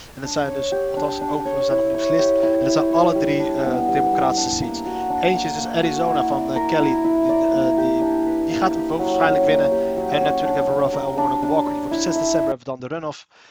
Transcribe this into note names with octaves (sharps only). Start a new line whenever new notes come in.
D4
C#5
G4
D4
D4
C#5
E4
C#5
G4
E4
E4
C#5
G3
D4
B3
G3
G3
D4
A#3
F#4
D4
A#3
A#3
F#4
E4
D5
A#4
E4
E4
D5
A#3
G4
D4
B4
A#3
G4
F#3
C#4
A#3
G4
F#3
C#4
D4
D5
A#4
D4
D4
D5
E4
E5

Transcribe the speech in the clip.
En het zijn dus, althans open, zijn nog niet beslist. En het zijn alle drie uh, democratische seats. Eentje is dus Arizona van Kelly, die, die, die gaat hem waarschijnlijk winnen. En natuurlijk hebben we Rafael Warnock Walker. Die wordt op 6 december hebben we dan de runoff.